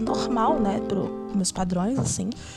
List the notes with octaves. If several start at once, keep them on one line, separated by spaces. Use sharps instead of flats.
A3 C4 G4 C5
A3 C4 G4 C5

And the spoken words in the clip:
normal, né, pro meus padrões assim,